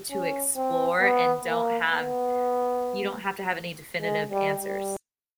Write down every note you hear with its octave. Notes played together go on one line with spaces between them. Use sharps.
C#4
C4
B3
A#3
B3
G#3
G3
G3